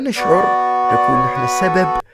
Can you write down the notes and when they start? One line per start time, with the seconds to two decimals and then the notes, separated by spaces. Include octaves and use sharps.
0.16 B3 F#4 D5
0.88 D5
1.12 C#5
1.35 B4
1.60 A4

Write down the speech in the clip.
نشعر نكون نحن سبب